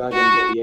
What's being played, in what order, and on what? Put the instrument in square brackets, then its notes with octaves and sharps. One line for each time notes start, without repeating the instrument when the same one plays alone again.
[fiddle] F#4